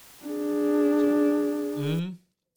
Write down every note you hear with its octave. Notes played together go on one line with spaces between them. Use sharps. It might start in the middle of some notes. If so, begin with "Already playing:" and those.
D4 G#4